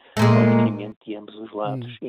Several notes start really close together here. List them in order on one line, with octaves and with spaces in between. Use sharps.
A3 A#2 G#3